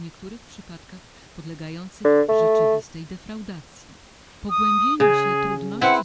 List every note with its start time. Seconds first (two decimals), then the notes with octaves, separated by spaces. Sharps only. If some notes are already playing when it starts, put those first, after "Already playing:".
2.04 D3
2.28 A3
4.50 D#6
5.00 C#3 G#4
5.81 C4 E4 B4 F#5